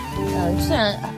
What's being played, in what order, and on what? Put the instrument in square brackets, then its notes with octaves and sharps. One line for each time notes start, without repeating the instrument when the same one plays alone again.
[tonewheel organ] E2 C3 G3 D4 G4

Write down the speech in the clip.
嗯，虽然